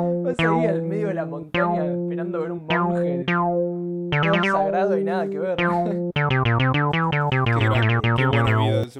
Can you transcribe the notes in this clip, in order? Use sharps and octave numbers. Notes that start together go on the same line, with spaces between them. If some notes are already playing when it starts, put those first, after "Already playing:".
Already playing: F3
E3
F3
F3
F3
D3
E3
F3
G3
F3
D3
C3
A#2
C3
D3
E3
D3
C3
A#2
A2
A#2
A2
A#2
A#2
C3
A#2
A2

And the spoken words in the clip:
Vas ahí al medio de la montaña esperando ver un monje todo sagrado y nada que ver. Qué grande, qué buena vida ese